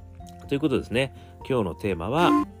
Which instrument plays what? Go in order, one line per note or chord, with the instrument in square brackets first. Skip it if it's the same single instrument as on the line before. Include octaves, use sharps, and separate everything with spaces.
[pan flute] D4 [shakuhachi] F4